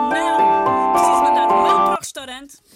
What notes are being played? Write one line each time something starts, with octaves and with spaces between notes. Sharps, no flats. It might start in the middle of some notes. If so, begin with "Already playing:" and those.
Already playing: A3 D4 A5
E4 G5
G3 A5
C4 C6
F4 D6
B5
C6
D4
G3 C6
D6
G3